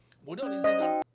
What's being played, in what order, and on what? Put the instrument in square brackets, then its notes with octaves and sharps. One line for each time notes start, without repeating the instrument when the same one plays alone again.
[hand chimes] C#4 D5
[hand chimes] C5 [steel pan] D#5
[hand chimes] D#4 F#4 G5